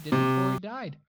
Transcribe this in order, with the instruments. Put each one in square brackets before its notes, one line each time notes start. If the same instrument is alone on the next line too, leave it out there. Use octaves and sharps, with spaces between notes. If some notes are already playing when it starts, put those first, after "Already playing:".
[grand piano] C3